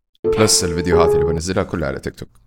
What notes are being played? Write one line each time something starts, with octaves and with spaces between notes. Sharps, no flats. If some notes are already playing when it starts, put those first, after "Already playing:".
A4
G#4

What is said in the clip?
plus الفيديوهات اللي بنزلها كلها على تيك توك